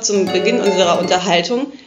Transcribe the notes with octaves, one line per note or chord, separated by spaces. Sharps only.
G#3
F#3 G#4 D5 F#5
C#5 F5 A5
G#3
F#3
F3
D3 F5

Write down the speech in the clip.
zum Beginn unserer Unterhaltung.